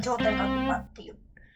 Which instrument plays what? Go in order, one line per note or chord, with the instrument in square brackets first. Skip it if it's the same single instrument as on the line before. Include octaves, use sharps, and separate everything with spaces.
[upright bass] C2 A#3 [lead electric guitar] C4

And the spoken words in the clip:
状態かとかっていう